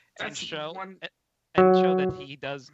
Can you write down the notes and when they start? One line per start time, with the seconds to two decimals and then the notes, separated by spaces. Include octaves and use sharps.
1.58 F#3